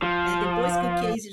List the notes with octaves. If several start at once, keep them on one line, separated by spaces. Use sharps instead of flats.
F3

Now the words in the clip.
Né? Depois que o Casey